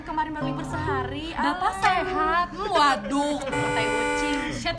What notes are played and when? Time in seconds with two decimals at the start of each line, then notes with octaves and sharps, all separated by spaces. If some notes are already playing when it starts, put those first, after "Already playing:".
0.41 D3 C4 C#5 G5 C6
0.71 F#2 C3 F6
0.87 G4
1.82 F#4 G4 D#6
3.51 D4 G#4 B4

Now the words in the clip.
kemarin baru libur sehari? Bapak Ah, sehat. Hmm, Waduh. tai ucing. Saya